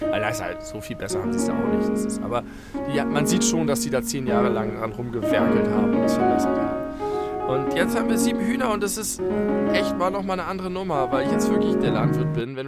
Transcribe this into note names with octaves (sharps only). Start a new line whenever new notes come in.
D#4
F#3
A#3
C#4
A#3
G#3
C#4
A#3
G#3
A#3
G#3
F#3
D#4
C#4
A#3
G#3
A#3
C#4
D#4
F#4
D#4
C#4
D#4
G#4
F#4
F#4
G#4
F#4
C#4
A#3
C#4
A#3
C#4
F#3
G#3
C#4
D#4
F#4
C#4
G#3
A#3
G#3
F#3
F#3
D#3
D#3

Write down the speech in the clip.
Also halt, so viel besser haben sie es da auch nicht. Das ist, aber die, man sieht schon, dass die da zehn Jahre lang dran rumgewerkelt haben und es verbessert haben. Und jetzt haben wir sieben Hühner und das ist echt mal noch mal eine andere Nummer, weil ich jetzt wirklich der Landwirt bin, wenn